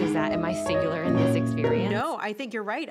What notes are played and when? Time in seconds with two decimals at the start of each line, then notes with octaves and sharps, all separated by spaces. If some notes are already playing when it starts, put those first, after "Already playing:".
Already playing: G#3 D#4 G#4
0.16 E5
0.30 D#5
0.45 E5
0.66 C#5
0.74 D#5
1.05 A#2 F#3 A#3 C#4 D#5
1.15 C#5
1.64 A#4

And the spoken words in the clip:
Is that am I singular in this experience? No, I think you're right.